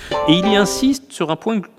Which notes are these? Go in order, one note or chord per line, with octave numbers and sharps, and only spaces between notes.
A4 C5 D5 G5
C4 G4 B5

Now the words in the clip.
Et il y insiste sur un point